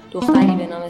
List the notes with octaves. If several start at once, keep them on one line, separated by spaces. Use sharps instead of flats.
B3
D#4
C4
G3
F#3